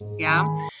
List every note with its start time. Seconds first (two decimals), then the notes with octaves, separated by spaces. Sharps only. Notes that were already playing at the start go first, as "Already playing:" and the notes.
Already playing: G#2 G#3
0.26 D#3 G#5 B5